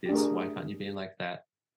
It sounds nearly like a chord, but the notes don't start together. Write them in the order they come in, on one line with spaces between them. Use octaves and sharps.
G4 D4 A3 A#4 G#4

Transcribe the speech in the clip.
this? Why can't you be like that?